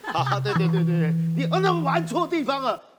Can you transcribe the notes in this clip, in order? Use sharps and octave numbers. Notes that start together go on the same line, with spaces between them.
C3
E3